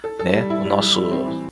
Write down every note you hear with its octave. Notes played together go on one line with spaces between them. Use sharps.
A4
A4
G3
E4
G3
G3
G3
C4
E3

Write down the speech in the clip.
né? O nosso